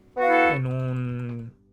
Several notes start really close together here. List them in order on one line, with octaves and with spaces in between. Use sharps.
B3 F#4 F5 E4 A4